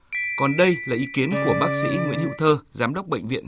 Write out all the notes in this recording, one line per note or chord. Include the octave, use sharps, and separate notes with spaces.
B6 D7
C#3 D5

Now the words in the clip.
Còn đây là ý kiến của bác sĩ Nguyễn Hữu Thơ, giám đốc bệnh viện